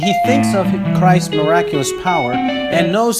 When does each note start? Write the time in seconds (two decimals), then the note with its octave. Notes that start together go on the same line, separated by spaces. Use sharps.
0.03 F5
0.24 A2
0.65 G3
0.85 E3
1.33 G#4
1.74 F#4
2.07 F#5
2.34 C4
2.48 D5
2.72 F#3